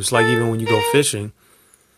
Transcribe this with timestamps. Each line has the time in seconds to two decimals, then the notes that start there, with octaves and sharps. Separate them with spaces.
0.14 A4
0.67 A#4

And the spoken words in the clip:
It's like even when you go fishing,